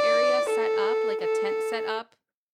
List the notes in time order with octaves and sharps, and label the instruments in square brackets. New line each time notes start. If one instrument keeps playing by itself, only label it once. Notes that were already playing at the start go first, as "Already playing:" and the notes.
Already playing: [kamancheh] D5
A4
A4